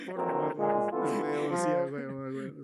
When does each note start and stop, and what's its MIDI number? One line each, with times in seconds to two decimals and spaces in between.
0.17 0.50 34
0.17 0.50 52
0.17 0.50 54
0.17 0.50 60
0.17 0.50 69
0.17 0.50 70
0.58 0.91 46
0.58 0.91 56
0.92 1.48 36
0.92 1.48 50
0.92 1.48 52
0.92 1.48 59
0.92 1.48 65
0.92 1.48 69
1.50 1.83 53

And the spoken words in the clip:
Porno, a huevo. A huevo, sí, a huevo, a huevo.